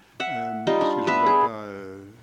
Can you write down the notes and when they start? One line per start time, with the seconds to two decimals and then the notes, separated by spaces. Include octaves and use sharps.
0.20 E5 F#5
0.67 G3 D#4 F4
0.81 D4
1.07 B3 B4 E5
1.26 G#4